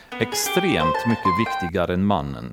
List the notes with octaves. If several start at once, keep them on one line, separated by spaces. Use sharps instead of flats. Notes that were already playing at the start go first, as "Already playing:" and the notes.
B3
G#4
G4
C5
A5
A5
C6
G5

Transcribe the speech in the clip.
extremt mycket viktigare än mannen.